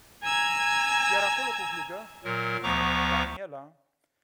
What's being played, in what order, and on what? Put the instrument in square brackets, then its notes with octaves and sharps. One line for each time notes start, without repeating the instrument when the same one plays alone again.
[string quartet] G#5 A#5 E6 G#6
[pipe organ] A#2 F#3 A#4
D2 F3 B3 A#5 C#6 D6